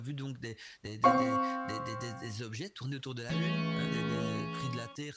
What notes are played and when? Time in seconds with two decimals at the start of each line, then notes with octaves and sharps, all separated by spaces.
1.04 C4 F5 C#6
3.30 C#2 E3 A3 C#4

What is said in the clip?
vu donc des, des, des, des, des, des objets tourner autour de la Lune, hein, des, des prix de la Terre.